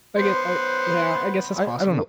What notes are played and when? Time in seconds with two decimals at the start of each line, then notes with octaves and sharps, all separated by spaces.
0.18 B3 C5